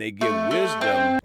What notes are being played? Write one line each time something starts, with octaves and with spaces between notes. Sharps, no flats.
A3
A3
C4